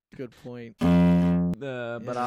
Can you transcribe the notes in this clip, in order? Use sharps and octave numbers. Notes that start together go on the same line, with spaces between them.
F2